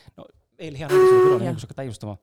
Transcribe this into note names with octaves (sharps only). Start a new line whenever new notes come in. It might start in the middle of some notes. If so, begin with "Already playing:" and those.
F#4